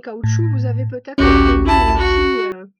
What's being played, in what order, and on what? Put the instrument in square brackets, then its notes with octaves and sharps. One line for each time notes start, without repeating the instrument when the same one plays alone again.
[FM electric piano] A2
[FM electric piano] A1 D2 C#4 [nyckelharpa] F#4 G4
[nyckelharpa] E4 A5
F#4